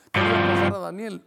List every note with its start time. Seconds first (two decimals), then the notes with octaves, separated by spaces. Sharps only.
0.16 G2 F3